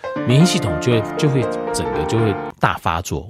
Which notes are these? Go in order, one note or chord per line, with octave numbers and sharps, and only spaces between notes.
C5
D3 D5
D#5
F3 F5
F3 D#5
D2 D#5
A#3
A#3 C5
A#3 A#4
A4
D2 G4
D2 F4